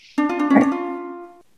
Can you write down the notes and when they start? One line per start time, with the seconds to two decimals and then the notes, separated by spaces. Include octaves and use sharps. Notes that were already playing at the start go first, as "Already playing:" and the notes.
0.18 D4
0.29 F4
0.39 D4
0.50 C#4
0.61 D4
0.72 F4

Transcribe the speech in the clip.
Right.